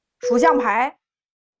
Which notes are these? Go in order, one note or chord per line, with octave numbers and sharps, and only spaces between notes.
B4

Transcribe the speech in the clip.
属相牌。”